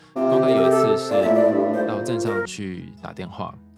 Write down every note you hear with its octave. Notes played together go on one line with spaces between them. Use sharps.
C3 F4
G4
A#4
A4
G4
A4
A#2 D5
A2 E5
D5
A2
G2
A2
A#2 C5
F4
A#4